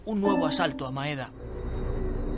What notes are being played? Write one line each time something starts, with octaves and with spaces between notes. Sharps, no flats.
C4 C#4 D#4 D5 A5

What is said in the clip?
un nuevo asalto a Maeda.